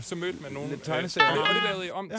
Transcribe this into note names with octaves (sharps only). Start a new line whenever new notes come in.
A4
E3
D#3
G#4